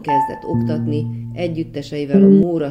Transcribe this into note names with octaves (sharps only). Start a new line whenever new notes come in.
A5
A#2
G3